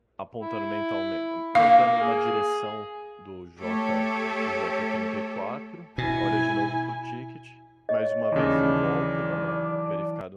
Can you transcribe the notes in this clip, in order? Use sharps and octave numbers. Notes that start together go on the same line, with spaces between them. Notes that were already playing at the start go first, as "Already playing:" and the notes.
E4
A#3 F5
G#4
A3 G4 A4 C#5
B2 E4 G#5
C#5 D#5
D#2 C#3 E3 F#3 D4 D5